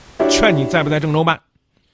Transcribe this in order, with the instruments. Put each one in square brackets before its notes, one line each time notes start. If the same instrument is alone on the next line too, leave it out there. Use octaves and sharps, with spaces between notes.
[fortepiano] D4 E4 F#4 G4 C#5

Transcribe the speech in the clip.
劝你在不在郑州办，